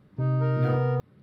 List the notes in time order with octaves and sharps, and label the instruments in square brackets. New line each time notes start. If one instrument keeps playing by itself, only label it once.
[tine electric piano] C3 [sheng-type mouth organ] D#4
[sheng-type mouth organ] A#4
B3